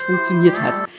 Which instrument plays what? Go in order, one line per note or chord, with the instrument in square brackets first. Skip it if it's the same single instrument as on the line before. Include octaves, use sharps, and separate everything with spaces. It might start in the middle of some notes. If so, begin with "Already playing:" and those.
Already playing: [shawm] C5
[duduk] G4
E4
E4
[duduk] G3 [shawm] G4
[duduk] A3 [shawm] A4
[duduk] G3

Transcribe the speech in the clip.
funktioniert hat.